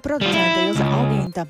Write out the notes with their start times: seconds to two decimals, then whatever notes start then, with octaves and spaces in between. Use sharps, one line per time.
0.21 G3 F4
0.34 E4
0.75 C#2